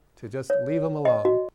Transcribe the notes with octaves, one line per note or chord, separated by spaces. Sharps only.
C#5
D#5
F#4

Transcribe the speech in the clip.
to just leave them alone.